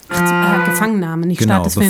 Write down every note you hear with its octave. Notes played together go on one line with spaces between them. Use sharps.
F3 F6
B4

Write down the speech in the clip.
Ach, äh, Gefangennahme, nicht Genau, Start des Films.